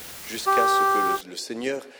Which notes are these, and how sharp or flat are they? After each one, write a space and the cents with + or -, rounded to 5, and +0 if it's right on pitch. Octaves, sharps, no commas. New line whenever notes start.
G4 -5